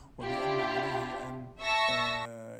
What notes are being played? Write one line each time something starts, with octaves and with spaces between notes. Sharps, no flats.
D4 E4 F4 G4
E5 A5 C#6 E6 A#6